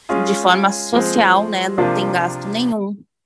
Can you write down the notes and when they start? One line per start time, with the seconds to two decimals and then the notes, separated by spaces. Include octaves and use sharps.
0.09 G#3 C#4 F4 G#4
0.93 F3 G#3 C4
1.78 C3 F3 A#3 D4 F4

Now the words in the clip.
de forma social, né? não tem gasto nenhum.